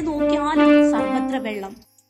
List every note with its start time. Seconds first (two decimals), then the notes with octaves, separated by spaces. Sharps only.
0.18 D4
0.58 D4
0.97 C4